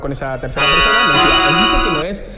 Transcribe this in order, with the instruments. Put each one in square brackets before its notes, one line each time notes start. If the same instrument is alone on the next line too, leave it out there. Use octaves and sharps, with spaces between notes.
[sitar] C#3 [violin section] D#6 F6 F#6
[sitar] F#3 E4 F4